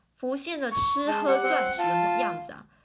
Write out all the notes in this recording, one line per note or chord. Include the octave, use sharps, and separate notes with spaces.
C#6
G#3 A5
G3 F#5
C4
F4 A5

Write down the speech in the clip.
浮现着吃喝钻石的样子啊，